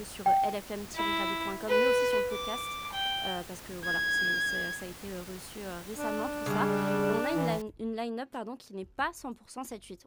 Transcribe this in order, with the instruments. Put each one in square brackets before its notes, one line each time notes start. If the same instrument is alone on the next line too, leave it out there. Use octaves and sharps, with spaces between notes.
[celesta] G5
[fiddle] E4
B4
D6
G5
[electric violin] G#6
[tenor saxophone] D4
[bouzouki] C#3 G#3 [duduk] G3
[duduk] E3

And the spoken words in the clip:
eux sur lfm-radio.com, mais aussi sur le podcast, parce que voilà, c'est, ça a été reçu récemment tout ça. Et on a une, line, une line-up pardon, qui n'est pas 100% 7-8.